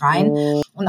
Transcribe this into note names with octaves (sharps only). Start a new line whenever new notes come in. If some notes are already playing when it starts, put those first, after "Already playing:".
D3